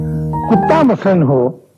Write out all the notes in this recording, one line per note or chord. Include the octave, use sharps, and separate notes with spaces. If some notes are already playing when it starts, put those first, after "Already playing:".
Already playing: D#2
D#3
D#2 A#5
G#5
G3 G5
G#5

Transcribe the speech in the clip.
کتا مسن ہو